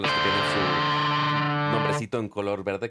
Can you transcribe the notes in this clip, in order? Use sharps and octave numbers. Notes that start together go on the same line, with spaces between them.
D3 C5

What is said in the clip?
los que tienen su nombrecito en color verde,